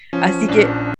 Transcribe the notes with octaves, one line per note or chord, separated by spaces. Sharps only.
F3 C#4
A#1 D4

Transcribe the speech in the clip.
Así que